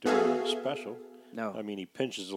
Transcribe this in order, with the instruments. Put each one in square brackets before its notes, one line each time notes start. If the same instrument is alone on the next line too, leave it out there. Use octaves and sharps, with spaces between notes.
[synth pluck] B3 F#4 G#4 A4 E5 F5